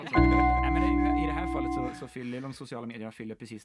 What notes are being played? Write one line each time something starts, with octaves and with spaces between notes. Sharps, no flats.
B1 D4 E4 F#5 C6 C7